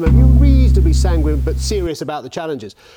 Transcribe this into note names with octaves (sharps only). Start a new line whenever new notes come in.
C2 A#3